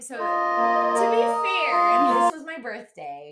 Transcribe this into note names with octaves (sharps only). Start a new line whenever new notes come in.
F4 D#5
A#3
A#4
D#5
F4 F5
A#3